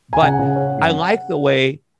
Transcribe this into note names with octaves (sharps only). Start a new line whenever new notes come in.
G#5
C#3 F#5
C#3
C#4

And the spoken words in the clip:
But I Mhm. like the way